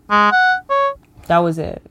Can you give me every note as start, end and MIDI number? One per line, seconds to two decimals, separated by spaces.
0.11 0.30 56
0.32 0.55 78
0.70 0.88 73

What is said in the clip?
That was it.